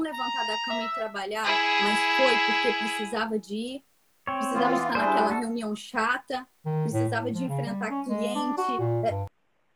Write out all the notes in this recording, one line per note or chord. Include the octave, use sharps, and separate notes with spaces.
A#5
E5
E4 G#4
C4 C#5
E3 B3 F4
G3 D4 E4 G#4 C5
F#4 A4
D#3
A2
A2
F3
C#3
G3
C#4
G#3
D4
F#4
A#2
G2